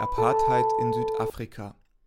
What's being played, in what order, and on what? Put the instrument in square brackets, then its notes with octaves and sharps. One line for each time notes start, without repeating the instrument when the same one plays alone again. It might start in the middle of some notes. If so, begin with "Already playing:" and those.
Already playing: [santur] B4
A4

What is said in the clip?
Apartheid in Südafrika.